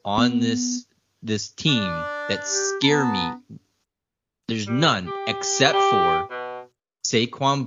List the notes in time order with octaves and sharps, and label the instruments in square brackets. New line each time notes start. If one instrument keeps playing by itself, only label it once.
[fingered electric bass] B3
[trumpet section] D4 D5
[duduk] G4
[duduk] B3 [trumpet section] A5 A#5
[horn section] G3
G4
G4
B2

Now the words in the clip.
on this this team that scare me. There's none except for Saquon